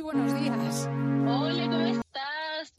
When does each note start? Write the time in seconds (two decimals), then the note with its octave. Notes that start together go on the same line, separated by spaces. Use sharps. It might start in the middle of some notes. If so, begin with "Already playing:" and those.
0.12 C#3 A#3 C#4
1.40 C#3 A#3 C#4 A#4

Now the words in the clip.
buenos días. Hola, ¿cómo estás?